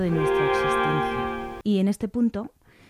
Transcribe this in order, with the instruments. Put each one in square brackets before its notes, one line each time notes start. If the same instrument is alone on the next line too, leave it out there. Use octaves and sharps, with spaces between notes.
[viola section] A#3 F4 G4 C5 G5 G#5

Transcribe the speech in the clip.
de nuestra existencia. Y en este punto